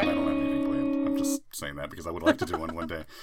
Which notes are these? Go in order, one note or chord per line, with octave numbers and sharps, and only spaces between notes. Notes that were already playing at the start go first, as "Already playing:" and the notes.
C#4 D#4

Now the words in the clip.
and I don't have anything planned. I'm just saying that because I would like to do one one day.